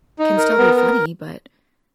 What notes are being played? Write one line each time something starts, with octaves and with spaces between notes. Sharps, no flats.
D#4
A#4
B3
A#4